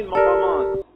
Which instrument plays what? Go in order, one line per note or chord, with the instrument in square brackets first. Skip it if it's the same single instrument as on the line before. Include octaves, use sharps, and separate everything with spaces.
[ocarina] G4 [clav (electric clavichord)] A4 A#4 [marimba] D5